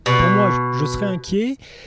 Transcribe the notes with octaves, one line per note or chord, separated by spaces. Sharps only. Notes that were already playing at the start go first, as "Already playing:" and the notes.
B2